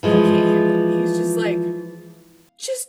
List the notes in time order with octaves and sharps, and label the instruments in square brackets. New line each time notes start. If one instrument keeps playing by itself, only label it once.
[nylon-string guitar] E3 F3 G#3